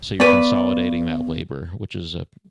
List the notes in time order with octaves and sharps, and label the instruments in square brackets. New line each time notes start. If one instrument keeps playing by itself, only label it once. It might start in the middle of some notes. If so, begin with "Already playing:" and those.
[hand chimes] B3 [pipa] B4 D5